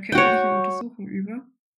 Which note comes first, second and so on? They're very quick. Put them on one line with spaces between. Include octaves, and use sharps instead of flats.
G5 F#4 C#5